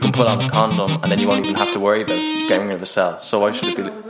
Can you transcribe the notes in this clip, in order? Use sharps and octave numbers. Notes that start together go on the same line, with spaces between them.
C3
C3
A#2
C3
D#3
F3
D#3
F3
A#3
C4
D#4
F4
D#4
F4